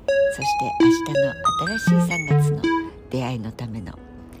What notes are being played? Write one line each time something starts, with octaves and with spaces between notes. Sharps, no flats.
C#5
G#5
E4
C#5
D#6
G6
F3
C#7
D3
E4